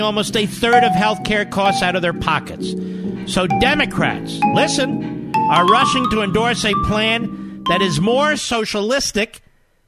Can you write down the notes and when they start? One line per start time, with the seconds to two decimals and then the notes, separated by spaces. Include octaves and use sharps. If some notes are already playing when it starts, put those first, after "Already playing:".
Already playing: C#2 C#3 F3
0.27 C2 C3 F3
0.73 C2 C3 F3 F#5
1.19 C3 F3 A#3
1.65 C3 F3 A#3 G5
2.12 F#2 D#3 F#3 A3
2.58 F#2 D#3 F#3 A3
3.04 C2 B2 F#3
3.50 C2 B2 F#3 G5
3.96 A2 E3 A3 C#4
4.42 A2 E3 A3 C#4 G#5
4.88 D2 C3 F3 A#3 D#4
5.34 D2 C3 F3 A#3 D#4 A5
5.56 C6
5.68 C#6
5.81 F2 C3 D#3 G3 D6
6.04 D#6
6.27 F2 C3 D#3 G3
6.73 C2 C3 D#3 G3 D6
7.20 C2 C3 D#3 G3
7.66 G#2 D#3 G#3 C6
8.11 G#2 D#3 G#3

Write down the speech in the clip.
almost a third of health care costs out of their pockets. So Democrats, listen, are rushing to endorse a plan that is more socialistic